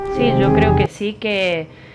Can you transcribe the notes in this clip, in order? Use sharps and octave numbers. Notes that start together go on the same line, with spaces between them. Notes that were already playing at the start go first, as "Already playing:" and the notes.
Already playing: G4
C3 D#3 G#3 C4
E2 C3 D#3 G3 G#4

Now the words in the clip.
Sí, yo creo que sí, que,